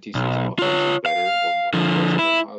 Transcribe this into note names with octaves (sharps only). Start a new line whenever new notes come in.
B1
F4 C#5
F5
D3 F3
E4